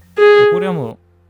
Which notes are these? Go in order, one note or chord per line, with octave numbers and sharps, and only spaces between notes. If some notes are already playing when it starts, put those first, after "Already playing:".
G#4